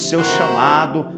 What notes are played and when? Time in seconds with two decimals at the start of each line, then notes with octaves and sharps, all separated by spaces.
0.18 D3 D#3 E4 F#4 C5 A#5